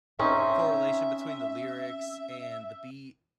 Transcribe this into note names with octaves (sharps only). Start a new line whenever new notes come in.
C4 C#4 D#4 E5